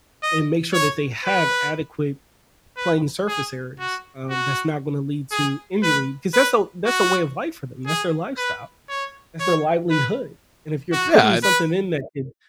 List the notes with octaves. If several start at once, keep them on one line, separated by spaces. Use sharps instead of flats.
D#5
C#5
B4
B4
G#4
F#4
F#4
G#4
B4
B4
F#4
G#4
B4
C#5
C#5
B4
F#4
B4